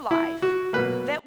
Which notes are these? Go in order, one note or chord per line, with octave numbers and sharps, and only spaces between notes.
E4
F#4
B2 F#3 A#3 B4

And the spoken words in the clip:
life that